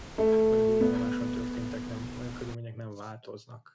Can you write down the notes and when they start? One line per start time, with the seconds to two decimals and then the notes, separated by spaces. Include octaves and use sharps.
0.18 A3
0.81 B3